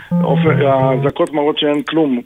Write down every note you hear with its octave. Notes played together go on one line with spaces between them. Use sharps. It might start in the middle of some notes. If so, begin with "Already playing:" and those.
F3
E3
C3
C#3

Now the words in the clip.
האזעקות מראות שאין כלום.